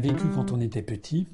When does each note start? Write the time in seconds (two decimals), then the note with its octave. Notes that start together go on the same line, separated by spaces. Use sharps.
0.09 C3
0.14 E3
0.20 G3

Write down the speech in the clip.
vécu quand on était petit.